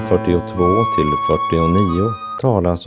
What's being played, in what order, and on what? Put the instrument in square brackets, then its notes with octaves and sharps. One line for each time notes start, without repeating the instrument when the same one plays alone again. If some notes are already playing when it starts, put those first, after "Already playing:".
Already playing: [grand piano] A2
[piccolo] C#6
D#6
D#6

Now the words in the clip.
42 till 49 talas